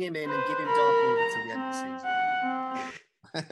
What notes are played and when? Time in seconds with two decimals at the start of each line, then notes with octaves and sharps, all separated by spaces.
0.25 B4 C5
0.66 A#4 B5
1.17 A#5
1.52 C4
2.05 F#5
2.42 C4